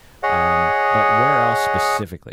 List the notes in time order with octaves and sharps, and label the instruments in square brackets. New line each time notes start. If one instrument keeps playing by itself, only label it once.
[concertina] G#4 C#5 D#5 F#5